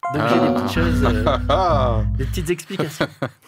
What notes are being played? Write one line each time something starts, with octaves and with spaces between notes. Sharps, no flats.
F5 C6
A#3 B3 F#4 C#5 F5
A1 F#2 B3 F6
A#1 G#2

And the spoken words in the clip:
Donc j'ai des petites choses, euh, Ah, des petites explications.